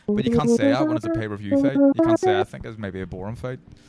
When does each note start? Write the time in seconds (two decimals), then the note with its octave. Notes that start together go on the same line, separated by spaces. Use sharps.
0.08 G#3
0.26 A#3
0.44 A#3
0.62 C#4
0.80 D#4
1.03 E4
1.51 C#4
1.75 C#4
1.99 E4
2.23 F#4